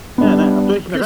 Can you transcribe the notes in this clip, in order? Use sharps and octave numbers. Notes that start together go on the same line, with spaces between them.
G3 B3 D4